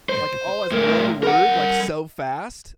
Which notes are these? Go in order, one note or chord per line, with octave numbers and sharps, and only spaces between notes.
C5
A2 A#4
A#4 F#5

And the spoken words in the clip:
Like all as one word, like so fast.